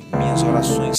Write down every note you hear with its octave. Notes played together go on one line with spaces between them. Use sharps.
C#2
E3
C3
A3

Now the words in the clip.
minhas orações